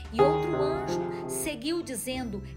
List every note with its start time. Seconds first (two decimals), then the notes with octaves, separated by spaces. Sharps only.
0.19 D#3 G#4
0.53 C3
0.88 F3
1.23 C3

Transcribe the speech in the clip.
E outro anjo seguiu dizendo: